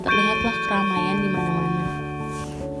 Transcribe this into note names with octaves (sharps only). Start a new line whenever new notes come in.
C#6 G6 A6 D7 D#7 G7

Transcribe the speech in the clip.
terlihatlah keramaian di mana-mana.